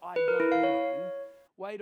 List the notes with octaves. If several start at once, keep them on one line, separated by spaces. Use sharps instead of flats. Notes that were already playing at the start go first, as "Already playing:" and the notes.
B4
A#4
E4
F5
C#5